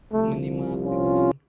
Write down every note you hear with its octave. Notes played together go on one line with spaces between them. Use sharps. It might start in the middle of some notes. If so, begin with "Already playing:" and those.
C2 C3 F3 A3
C#4 F4